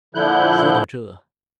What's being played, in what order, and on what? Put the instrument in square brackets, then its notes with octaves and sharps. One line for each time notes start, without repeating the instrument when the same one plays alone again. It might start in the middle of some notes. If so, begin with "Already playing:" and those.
[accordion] A#2 D3 F3 E4 F#6 G6